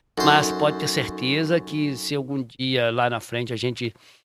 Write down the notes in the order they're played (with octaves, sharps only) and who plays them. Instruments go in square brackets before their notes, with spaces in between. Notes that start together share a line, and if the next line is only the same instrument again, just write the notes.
[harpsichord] F#2 C5 [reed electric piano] D#4 A4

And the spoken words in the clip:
Mas pode ter certeza que se algum dia lá na frente a gente,